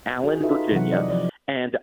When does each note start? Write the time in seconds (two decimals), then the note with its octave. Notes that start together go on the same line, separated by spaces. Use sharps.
0.24 F#4 G#4
0.40 D#4 F4 F#4 A4 B4 E5
0.72 C3 E3 F#3 F#5
0.92 D5 D#5
1.09 F3 D5